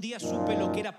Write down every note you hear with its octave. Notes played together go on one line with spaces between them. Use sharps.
F#2 A#2 F3 D#4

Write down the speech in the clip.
día supe lo que era